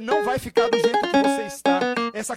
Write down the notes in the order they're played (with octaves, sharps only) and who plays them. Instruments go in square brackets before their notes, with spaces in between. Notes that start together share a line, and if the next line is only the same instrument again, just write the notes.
[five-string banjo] G#4
A#4
A#4
A#4
G#4
F4
C#4
C#4
C#4
B3
A#3